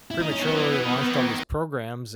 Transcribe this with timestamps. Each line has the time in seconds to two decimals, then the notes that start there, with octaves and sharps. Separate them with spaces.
0.11 E4
0.21 D#4
0.31 C#4
0.42 F#3 B3
0.56 E3
0.70 E3
0.84 D#3
0.97 D#3
1.10 E3
1.22 D#3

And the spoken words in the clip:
prematurely launched all these programs